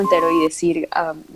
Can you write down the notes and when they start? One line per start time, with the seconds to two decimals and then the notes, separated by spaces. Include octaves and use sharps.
0.04 C#4 G#4 C6
0.19 C#6